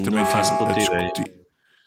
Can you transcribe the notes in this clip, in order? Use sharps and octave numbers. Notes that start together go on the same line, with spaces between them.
G4 E5 G#5 C#6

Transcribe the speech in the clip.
Não também faço a discutir.